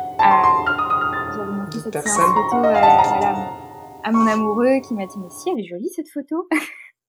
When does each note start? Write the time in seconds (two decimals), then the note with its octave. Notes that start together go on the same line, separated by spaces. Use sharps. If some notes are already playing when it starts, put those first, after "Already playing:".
Already playing: F#5
0.19 A5
0.31 C6
0.44 C6
0.66 F6
0.78 D#6
0.90 D#6
1.01 F6
1.13 A6
2.06 A#6
2.16 C#6
2.21 C6
2.36 A#5
2.52 F#5
2.63 D#5
2.74 F5
2.83 A5
2.87 F#5
2.98 A#5
4.14 C#6